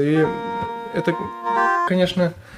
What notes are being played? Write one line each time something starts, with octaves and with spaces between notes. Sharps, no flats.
G4
A#3 A#4
A#3
F4
A#4
F4 G4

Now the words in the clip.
И это, конечно,